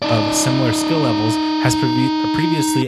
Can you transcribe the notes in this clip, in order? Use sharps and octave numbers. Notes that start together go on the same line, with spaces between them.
D#4 D5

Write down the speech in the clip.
of similar skill levels, has previ- previously,